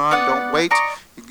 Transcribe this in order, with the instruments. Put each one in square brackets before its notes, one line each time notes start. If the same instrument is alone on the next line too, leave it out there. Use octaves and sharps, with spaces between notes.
[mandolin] B3 B4 D5 F#5
D5 D#5 A#5 C#6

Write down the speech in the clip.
on. Don't wait